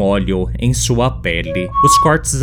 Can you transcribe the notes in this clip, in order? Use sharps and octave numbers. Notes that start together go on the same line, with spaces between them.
C#5
C#6